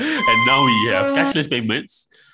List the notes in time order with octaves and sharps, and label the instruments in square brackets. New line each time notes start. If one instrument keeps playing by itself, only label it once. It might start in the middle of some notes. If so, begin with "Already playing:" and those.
[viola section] C6
C#4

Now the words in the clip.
And now we have cashless payments.